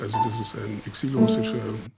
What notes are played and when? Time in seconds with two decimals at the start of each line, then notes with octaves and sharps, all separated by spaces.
0.13 A5
1.17 A3